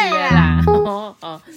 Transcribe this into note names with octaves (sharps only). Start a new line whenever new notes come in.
D#6
E2
G#4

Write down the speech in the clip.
了啦。哦哦，